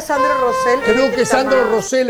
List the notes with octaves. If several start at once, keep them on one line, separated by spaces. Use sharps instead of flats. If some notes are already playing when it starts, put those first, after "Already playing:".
C5
C5
A#4
A4
G4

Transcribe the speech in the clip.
Sandro Rosell. es Creo el que Sandro más- Rosell